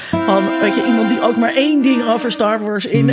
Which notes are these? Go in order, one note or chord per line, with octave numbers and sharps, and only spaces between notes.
C4 E4 F5 G5
D4 D#4